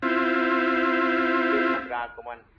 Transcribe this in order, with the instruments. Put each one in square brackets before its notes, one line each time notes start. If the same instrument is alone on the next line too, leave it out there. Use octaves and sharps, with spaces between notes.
[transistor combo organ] C4 E4 F4